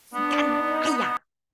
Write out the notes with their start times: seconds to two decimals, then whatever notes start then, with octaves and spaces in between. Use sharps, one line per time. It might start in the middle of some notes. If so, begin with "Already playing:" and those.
0.14 B3 D4
0.56 D#4